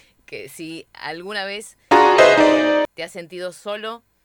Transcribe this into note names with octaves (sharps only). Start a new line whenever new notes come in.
D4 F4 F#4 G#4 A#5
G#4 B4 C5 D#5 E5
D#4 D5